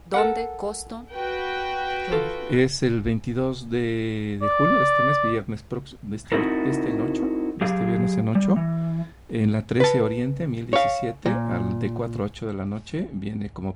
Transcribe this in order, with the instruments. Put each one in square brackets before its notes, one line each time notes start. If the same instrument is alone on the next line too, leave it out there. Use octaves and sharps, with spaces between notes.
[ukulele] A4 A#4 F#5
[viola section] F#4 B4 G5
[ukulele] F4 A4
[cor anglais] D5
[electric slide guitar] C4 D#4 E4 F#4 A4 A#4
F#3 G4 G#4 F5
G3
E3
[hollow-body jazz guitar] B4 A5
C#5 F5
A#2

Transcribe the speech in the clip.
¿Dónde? ¿Costo? Robert. Es el 22 de, de julio de este mes, viernes próximo, de este, de este en 8, de este viernes en 8, en la 13 Oriente, 1017, al de 4 a 8 de la noche, viene como